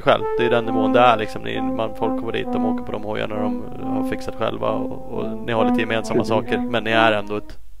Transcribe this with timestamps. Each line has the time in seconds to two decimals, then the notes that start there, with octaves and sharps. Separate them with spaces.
0.21 A4
0.65 C4
1.55 C4
1.99 C4
2.45 B3
3.34 B3
3.78 C4
4.68 C4
5.13 A3
5.58 B3
6.02 A3
6.47 B3
6.91 D#4